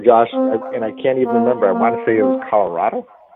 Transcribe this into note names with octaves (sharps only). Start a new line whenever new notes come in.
C4
A#3
A#3
C4